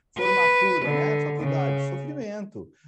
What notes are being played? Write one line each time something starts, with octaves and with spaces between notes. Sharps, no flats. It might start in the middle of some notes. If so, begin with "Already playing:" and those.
B4
D3
C#3